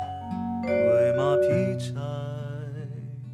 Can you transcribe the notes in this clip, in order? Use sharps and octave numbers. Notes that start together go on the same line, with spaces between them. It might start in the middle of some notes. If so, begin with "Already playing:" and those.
Already playing: F#5
A#3
C5
F#4 D5
F#4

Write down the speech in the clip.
为马劈柴，